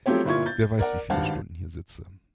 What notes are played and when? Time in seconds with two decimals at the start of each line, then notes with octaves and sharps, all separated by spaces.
0.06 F3 F#3 A3 C4 G4 C#5
0.25 G1 A#2 E4 F4 C#6 G#6
0.46 G6 A6
0.79 A#4 D5 F#5
1.10 G#1 G2 F5 F#5 A5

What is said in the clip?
wer weiß, wie viele Stunden hier sitze.